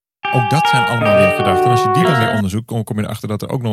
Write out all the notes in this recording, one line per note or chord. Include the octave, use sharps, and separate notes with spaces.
G4 G#5
A#4
D3 G4 D#5
F#4
A#3 E5